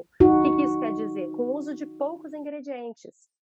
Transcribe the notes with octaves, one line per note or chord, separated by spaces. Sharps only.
D#4 F#4